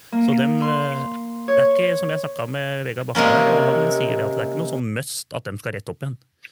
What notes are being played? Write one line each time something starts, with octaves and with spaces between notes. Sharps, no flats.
A#3
C6
C#5
C3 G#3 A#3 C#4